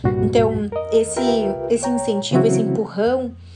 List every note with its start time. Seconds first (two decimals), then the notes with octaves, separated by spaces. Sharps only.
0.04 C2 G2 A#2 G3 F#4
0.72 A#4 D#5
1.16 F4 G4 A#4 B4 E5 G5
1.83 C#5 G5 A#5
2.31 C#3 E3 F#3 C4 E4 F#4